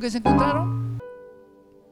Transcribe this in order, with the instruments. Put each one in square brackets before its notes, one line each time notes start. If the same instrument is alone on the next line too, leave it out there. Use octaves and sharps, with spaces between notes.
[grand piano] D2 G3 G#5 [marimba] C#4
[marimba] B5 C6 [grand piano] D#6
[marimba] A#2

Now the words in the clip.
qué se encontraron?